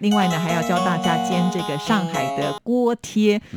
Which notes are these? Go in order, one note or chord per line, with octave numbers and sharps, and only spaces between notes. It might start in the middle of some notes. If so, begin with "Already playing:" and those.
F#5
G#3
E5
A#2 E5
E5
F#3 C#5
A#2 F#5
G#3
G#3
E3
C#3 E5
G#3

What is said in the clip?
另外呢，还要教大家煎这个上海的锅贴，